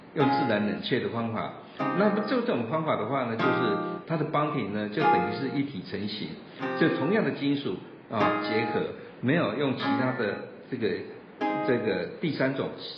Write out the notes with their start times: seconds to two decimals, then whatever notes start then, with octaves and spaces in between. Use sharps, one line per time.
0.19 A#2 G#3 C#4 F4 G#4
1.79 C#3 G#3 C4 D#4 G4
3.39 F3 G#3 D#4 G4
5.00 F3 A#3 F4 G#4
6.59 C3 F3 C4 G4
8.20 A#2 G#3 D#4 G#4
9.80 A#2 G#3 C#4
11.41 G#3 C4 D#4 G#4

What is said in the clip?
用自然冷却的方法。那么这种方法的话呢，就是它的邦体呢就等于是一体成型，就同样的金属啊结合，没有用其他的这个。这个第三种